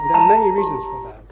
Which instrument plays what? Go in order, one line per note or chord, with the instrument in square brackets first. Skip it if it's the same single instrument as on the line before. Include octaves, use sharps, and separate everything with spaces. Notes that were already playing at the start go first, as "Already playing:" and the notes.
Already playing: [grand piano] A#5
[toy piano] A5
G4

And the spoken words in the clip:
And there are many reasons for that.